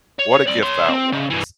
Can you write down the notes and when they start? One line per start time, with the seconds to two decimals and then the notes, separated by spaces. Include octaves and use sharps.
0.19 C#5
0.47 C2 D5
0.62 C#5 C6
0.88 C4
1.12 C#3
1.30 G2 E3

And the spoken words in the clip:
what a gift that was.